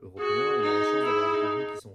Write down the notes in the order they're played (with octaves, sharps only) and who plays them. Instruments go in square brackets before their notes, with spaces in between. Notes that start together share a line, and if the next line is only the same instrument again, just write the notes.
[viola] F#4 [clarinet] G#4
[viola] D#4
E4
D#4